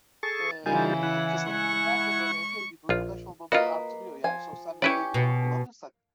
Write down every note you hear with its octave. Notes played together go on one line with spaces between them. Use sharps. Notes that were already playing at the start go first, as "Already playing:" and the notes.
G#4 A4 C#6 A6
C#3 E3 G3 D#4 F4 G#5
E4 F#5
G#3 C#6
A#1 F4
A#3 F4 F#4 B4 D#5
F3 G#5
C#4 E4 G4 B4 C#5 D5
B2